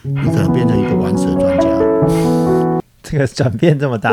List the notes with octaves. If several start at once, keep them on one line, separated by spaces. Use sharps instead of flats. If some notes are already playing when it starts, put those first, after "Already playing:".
C#3
E3
B3
F#4
F#3
C#4
C#5
E4
A4
E3
B3
F#4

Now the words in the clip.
你可能变成一个玩蛇专家。这个转变这么大。